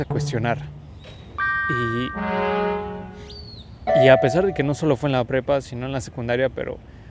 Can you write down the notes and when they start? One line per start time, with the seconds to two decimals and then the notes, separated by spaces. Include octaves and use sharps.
0.10 D3
1.38 D6 G6 A#6
2.15 F#3 G#3
3.87 D5 E5 F#5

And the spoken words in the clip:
a cuestionar y, y a pesar de que no solo fue en la prepa, sino en la secundaria, pero